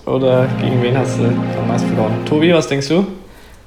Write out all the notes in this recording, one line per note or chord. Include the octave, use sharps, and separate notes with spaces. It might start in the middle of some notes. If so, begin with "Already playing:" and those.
A#2 F3 G#3 C4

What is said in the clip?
Oder gegen wen hast du am meisten verloren? Tobi, was denkst du?